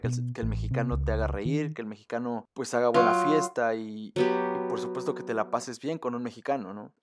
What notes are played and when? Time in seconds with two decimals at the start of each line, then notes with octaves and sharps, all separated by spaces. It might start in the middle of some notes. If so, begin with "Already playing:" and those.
0.04 B2
0.42 A1
0.71 C3
0.91 C#2
1.45 D#3
2.94 F#3 F4
4.16 F#3 B3 G4